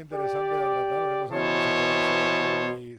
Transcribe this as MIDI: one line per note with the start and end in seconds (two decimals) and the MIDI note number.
0.13 1.24 67
0.13 1.24 74
1.32 2.70 47
1.32 2.70 52
1.32 2.70 72
1.32 2.70 73
1.32 2.70 81